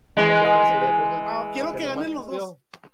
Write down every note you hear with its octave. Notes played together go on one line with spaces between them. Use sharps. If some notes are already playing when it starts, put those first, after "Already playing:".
E3 G#3